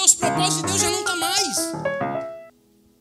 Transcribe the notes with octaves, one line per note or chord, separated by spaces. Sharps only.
C#2
D#3
G2
G#4
F6
G5
G5
E4
D#1
C#5
C#2
E5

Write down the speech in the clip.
os propósitos de Deus, já não está mais.